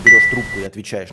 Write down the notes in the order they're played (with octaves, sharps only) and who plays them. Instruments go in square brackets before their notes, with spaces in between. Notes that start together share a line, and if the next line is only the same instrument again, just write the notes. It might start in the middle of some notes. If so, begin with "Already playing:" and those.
[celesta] B6